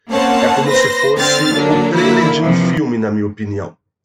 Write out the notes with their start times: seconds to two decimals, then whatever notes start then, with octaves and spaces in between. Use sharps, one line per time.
0.11 A#3 C4 C#4 C#5 F#5 A5
0.67 B4 C5 A#6
1.18 D3 C4 F6 A6
1.55 D3 F#3 A#3 D4
1.95 D3 A#3 E4
2.42 C3 E3 F3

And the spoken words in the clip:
é como se fosse o trailer de um filme, na minha opinião.